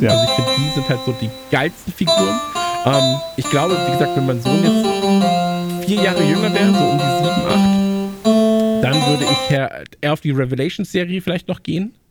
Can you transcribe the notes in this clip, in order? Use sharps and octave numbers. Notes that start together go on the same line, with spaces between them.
E4
C4
C4
E4
D4
F4
E4
D4
F3
G3
A3
G3
G3
F3
F3
G3
F3
G3
F3
F3
F3
G3
A3
C4
B3
D4
C4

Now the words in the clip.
Ja. Also ich finde, die sind halt so die geilsten Figuren. Ähm, ich glaube, wie gesagt, wenn mein Sohn jetzt vier Jahre jünger wäre, so um die sieben, acht, dann würde ich eher auf die Revelations-Serie vielleicht noch gehen,